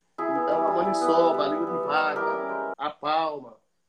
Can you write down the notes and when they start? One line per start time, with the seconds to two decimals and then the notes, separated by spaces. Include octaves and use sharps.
0.18 E4 G#4
0.35 B3
0.51 G3
0.67 G3
0.85 E4
1.01 B3
1.17 G3
1.34 G3
1.50 E4
1.67 B3
1.83 G3
2.00 G3
2.16 E4 G4 A#4
2.33 C#4
2.49 G#3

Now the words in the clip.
Então a maniçoba, a língua de vaca, a palma,